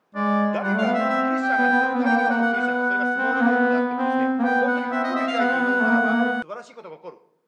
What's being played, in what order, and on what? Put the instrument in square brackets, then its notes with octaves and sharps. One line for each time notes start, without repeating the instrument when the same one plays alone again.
[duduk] G#3 [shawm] D5
[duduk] G3 [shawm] F#5
[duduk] A3
[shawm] F5
[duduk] B3
[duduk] C4 [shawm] E5
[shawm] E5
G5
[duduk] B3
B3
C4
B3
[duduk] A#3 [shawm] G5
[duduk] B3 [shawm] G5
[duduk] A#3 [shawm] F#5
[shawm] F#5
[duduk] B3 [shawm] F#5
[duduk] B3
C4
C4
A#3
B3
C4
A#3
[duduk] B3 [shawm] G5
[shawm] F#5
[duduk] B3
[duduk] C4 [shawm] E5
[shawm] D#5
E5
F5
[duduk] B3 [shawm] F#5
[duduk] C4
B3
A3
A#3
A3
A#3
B3